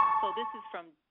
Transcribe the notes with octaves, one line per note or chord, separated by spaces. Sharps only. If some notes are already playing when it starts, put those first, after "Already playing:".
Already playing: A5 C#6